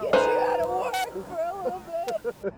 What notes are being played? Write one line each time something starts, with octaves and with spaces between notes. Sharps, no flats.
D#4 B4 C5 G#5